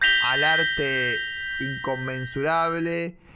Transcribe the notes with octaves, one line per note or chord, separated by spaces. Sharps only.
G6 A#6 B6 F7 G7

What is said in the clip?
al arte inconmensurable